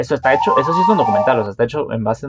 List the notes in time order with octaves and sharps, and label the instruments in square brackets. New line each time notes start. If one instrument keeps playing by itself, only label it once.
[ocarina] G5
A5
A#5
C6
D6
A#5
A5
F#5
G5
D#5